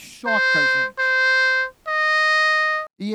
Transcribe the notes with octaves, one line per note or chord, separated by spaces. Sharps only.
C5
C5
D#5